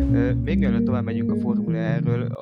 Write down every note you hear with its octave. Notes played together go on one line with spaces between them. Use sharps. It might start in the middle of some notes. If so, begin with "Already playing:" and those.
Already playing: C2 C#4
A#2
A#2
G3
A#3
G#2
A#3
G#3
G#3
E3
C#3
A#2